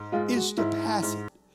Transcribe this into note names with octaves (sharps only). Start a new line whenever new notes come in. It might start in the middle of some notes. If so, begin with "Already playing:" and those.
Already playing: G#2
G#3 F4
F#4
G#2 E4
G#2